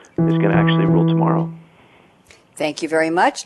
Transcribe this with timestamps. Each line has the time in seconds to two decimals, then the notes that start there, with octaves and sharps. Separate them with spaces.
0.18 E3
0.54 E3
0.88 E3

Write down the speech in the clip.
is going to actually rule tomorrow. Thank you very much.